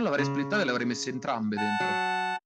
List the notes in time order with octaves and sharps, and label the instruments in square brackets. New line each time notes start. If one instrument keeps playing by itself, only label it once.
[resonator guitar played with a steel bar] C#3
[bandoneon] F#5 A5
[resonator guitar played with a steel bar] F#3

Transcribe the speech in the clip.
l'avrei splittato e le avrei messe entrambe dentro.